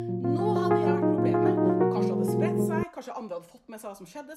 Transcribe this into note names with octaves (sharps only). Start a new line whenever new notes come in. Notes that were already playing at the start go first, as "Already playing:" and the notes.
Already playing: A#2 F4
F#3
A#2 F4
F#3 F4
F#3 F4 G#4
A#2 F4 G#4
F#3 F4
F#3 D#4
A#2 F4
A#2 F4 G#4
F#3 D#4 F#4
D#4
F#3 F4
B2 F#4 A#4
G#3
G#3
B2 F4 G#4
G#3
G#3